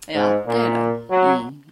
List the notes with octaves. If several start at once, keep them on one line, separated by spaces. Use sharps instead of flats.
G#2
A#2
F#3